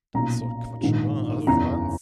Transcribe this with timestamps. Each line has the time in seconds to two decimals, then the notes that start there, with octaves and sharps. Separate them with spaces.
0.14 B1 A#2 A#5
0.81 A#1 G#2 D#3
1.47 F#1 E2 C#3 A#5